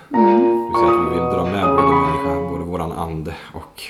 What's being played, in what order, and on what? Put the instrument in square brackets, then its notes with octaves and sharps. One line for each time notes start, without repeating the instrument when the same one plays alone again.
[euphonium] A#2 [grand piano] A#5
[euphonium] A#2 [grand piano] C#6
[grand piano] D#6
[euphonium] B2
[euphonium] C#3 [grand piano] D#6
[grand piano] C#6
B5
[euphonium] C#3